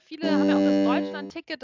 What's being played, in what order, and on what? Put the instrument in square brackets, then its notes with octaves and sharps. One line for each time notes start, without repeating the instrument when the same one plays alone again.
[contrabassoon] G2